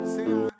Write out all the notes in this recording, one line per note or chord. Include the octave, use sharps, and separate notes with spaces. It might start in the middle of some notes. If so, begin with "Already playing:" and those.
Already playing: F3 A3 C4
A2